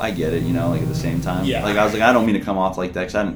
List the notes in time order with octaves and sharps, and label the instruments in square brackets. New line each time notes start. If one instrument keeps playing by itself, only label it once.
[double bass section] A#1 G#2 C3 D#3 E3